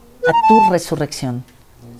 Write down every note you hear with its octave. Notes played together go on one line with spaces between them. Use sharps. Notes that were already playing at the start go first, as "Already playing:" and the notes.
B4
A#5
A5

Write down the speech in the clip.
a tu resurrección.